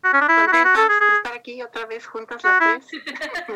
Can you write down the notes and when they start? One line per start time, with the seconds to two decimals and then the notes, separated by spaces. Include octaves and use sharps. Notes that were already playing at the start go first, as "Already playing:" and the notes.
0.05 F#4
0.14 C#4
0.21 D4
0.29 E4
0.47 F#4
0.53 E4
0.65 F#4
0.77 A4
0.89 G#4
1.01 G#4
2.44 F#4
2.60 E4